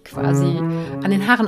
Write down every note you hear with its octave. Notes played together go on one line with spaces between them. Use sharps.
C#3
E3
C#3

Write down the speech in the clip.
quasi an den Haaren